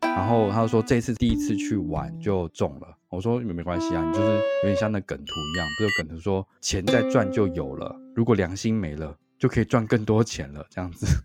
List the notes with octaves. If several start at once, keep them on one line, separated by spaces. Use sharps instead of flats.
B3 E4 G5
D4
E3
E4
C#5
D6 F#7
A#6
A#6 B6 F7
C4 D6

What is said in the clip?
然后她说，这次第一次去玩就中了。我说没关系啊，你就是有点像那梗图一样，不是梗图说钱再赚就有了，如果良心没了，就可以赚更多钱了，这样子。